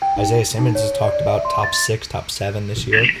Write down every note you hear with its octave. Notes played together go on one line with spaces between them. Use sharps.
G5
D#4
D#4
C#5
D5
E5
C6
A6